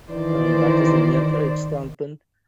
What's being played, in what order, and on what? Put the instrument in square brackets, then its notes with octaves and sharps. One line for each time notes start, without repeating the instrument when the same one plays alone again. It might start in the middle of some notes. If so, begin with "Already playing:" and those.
[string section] D#3 C5 D5 [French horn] E3